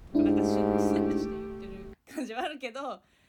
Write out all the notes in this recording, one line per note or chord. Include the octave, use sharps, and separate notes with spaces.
G#2 A3 D4 E4 G4